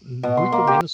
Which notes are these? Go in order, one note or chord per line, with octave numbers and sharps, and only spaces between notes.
B2
C6
A#3
G4